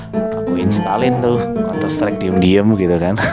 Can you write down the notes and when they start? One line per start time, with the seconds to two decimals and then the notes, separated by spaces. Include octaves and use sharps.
0.13 A3
0.47 C4
0.59 G#2
0.76 F3
1.00 B3
1.12 D#2
1.35 A#3
1.56 A3
1.73 D#3
1.97 D#4
2.09 A3
2.31 A#3